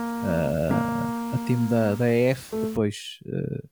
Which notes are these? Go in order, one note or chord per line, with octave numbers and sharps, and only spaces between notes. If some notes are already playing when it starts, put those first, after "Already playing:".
Already playing: A#3
A#3
A3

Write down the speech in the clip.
uh, a time da, da EF, depois